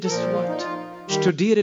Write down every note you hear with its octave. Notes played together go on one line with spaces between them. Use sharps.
A4
A#2 F3 A#4
F4
D#4
F4
D#3 G3 G4